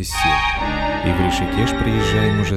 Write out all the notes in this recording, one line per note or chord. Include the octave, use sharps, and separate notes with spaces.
G5 G#5 A#5 C#6 D#6
C#2 D4 D#4 G#4 A#5
F2 G3 C#4 D4
D#2 C#4 G4 A#6
E3 G4 A4 A#6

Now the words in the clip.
из сил. И в Ришикеш приезжаем уже